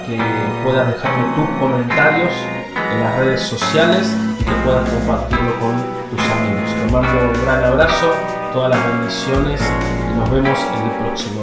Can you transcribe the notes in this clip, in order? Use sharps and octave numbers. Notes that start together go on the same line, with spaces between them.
A#2 G3 B3
C3 E3 A3 C#4
B2 G#3 C4 F4
E3 G#3 B3
A2 F#3 A3 C#4
A2 F3 G#3 C4
G3 B3 E4 G4
A2 E3 G#3 C4 F4
G3 B3 D4 F#4
G3 B3 D#4 G4
F#3 A#3 C#4
A#2 F3 G#3 C#4 F#4
G3 A#3 C#4 E4 G4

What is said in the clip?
que puedas dejarme tus comentarios en las redes sociales y que puedas compartirlo con tus amigos. Te mando un gran abrazo, todas las bendiciones y nos vemos en el próximo